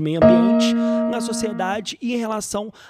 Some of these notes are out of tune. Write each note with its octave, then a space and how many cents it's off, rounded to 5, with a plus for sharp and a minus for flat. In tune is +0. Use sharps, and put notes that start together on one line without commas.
A#3 +0 D#5 +40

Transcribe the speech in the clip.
meio ambiente na sociedade e em relação